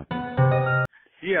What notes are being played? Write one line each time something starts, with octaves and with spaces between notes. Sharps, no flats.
B3
C3
D#5
F6